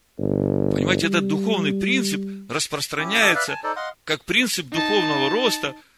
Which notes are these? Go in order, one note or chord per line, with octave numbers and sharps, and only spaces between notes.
G1
G3
C#4 E4 G4
D4 G4 A4 D#5
B4 D5 E5 F5
G#5 A5
D#4 A4 C5 D5
D#5 F5 F#5 C6
D#4 A5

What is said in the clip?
Понимаете, этот духовный принцип распространяется как принцип духовного роста